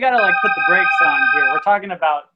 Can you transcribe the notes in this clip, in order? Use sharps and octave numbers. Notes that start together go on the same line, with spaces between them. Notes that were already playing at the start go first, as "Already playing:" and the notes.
G5 D#6